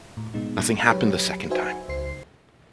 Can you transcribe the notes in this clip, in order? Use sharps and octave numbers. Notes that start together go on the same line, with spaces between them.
A2
B2 G#3 B3 D#4
F#3 G4 B4 C#5
D#4 F#4 B4 C5 E5 G#5
C#2 C5 C7